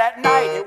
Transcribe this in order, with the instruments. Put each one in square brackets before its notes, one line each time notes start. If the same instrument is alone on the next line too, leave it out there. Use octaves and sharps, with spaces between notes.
[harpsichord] D#3